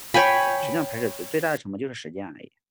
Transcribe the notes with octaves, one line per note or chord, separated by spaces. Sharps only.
C#5 G5 G#5 B5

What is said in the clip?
实际上拍摄最最大的成本就是时间而已。